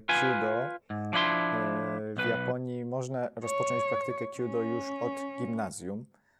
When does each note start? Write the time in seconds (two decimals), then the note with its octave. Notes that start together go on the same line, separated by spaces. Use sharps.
0.09 F4 B4 G#5
0.90 G#2
1.13 F3 D4 E4 C6
2.17 B1 B4
3.45 C#5
4.38 C#4